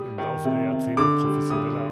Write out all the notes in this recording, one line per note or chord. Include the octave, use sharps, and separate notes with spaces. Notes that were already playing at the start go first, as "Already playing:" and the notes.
Already playing: G3 D#6
D#3
C3
C3
D3 D6
G3
G3 D#6